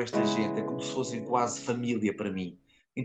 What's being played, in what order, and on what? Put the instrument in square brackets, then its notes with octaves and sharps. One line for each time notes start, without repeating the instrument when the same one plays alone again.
[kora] C#3 E3 G#3 B3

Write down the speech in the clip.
esta gente, é como se fossem quase família para mim. Em